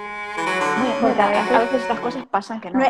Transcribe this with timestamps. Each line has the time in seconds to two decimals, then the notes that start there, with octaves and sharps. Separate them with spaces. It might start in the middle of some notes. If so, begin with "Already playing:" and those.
Already playing: G#3
0.37 E3
0.46 F#3
0.61 D3
0.75 C#3
1.04 D3
1.19 G#3
1.34 F#3
1.92 D3
2.02 E3